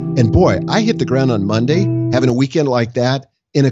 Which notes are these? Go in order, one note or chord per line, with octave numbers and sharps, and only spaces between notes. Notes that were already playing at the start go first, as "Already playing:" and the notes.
Already playing: C#3 E3 B3 E4 G4
B2 A3 E4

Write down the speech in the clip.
And boy, I hit the ground on Monday having a weekend like that in a